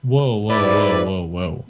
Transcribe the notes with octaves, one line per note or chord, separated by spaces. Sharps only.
G#2 E4 B4 D5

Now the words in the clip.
Whoa, whoa, whoa, whoa, whoa.